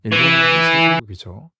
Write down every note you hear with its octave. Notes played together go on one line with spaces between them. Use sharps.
E3